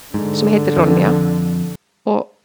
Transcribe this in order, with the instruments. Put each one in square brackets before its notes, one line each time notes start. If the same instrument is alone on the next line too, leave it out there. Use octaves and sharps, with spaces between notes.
[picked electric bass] G#2 [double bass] D3
[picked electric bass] F2